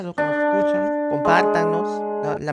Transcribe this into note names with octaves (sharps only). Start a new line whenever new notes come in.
D4
G#3